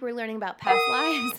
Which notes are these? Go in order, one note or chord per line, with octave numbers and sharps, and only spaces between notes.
A#4 F#5 G5 D#6